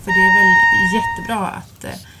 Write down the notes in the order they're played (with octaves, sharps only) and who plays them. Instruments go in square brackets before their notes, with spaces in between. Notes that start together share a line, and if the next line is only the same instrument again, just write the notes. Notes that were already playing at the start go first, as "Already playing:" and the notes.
[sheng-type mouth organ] A#5